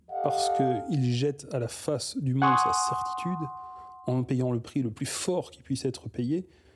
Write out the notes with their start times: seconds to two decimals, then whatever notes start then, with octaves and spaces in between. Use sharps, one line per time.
0.11 G4 A4 D#5 F5 F#5
2.42 F#5 G#5 C6 C#6 D#6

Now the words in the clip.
Parce qu'il jette à la face du monde sa certitude, en payant le prix le plus fort qui puisse être payé,